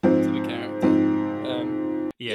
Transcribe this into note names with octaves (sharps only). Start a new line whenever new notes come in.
G#2 F3 C4
G#2 F3 C4